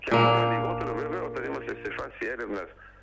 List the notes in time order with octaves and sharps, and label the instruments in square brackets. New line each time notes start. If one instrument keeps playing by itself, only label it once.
[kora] A#2 A#3 D4